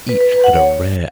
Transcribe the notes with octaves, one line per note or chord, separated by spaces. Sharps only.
B4
B4
B4
F#5
C#5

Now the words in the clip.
each had a rare